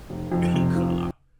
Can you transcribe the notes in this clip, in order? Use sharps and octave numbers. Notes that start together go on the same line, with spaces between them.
F1
F2
C3
F3